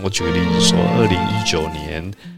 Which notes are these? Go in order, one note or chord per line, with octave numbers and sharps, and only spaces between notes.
A1 A2 F3 A3 A#4 D5
F5 A5